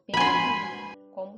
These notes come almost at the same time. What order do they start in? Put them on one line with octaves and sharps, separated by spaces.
B5 G#5 C6